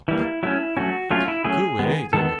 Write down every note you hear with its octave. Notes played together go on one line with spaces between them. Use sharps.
E3 G3 A#3 E4
F#3 A3 C#4 E4
F#3 A3 C#4 F#4
F#3 A3 C#4 F4
E4
F#3 A3 C#4 G#4
D#3 G#3 B3
D#3 G#3 B3 A4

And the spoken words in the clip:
없다. 그 외에 이제 몇